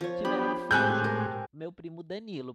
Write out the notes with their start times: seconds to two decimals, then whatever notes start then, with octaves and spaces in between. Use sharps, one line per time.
0.01 F3 C#5
0.25 B3 D4 G4 B5
0.71 A2 G#3 C4 G4 G#5 F#6 G6
1.04 A#4